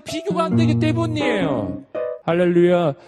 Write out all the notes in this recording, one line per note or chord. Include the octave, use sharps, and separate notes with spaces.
E5
F#3
F#2 A#2 A#3
C#4 D#4 G#4 B4 C5 D5
C2 C#4 D4 C5 D#5
B4 C5 D5 D#5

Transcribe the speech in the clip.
비교가 안 되기 때문이에요. 할렐루야.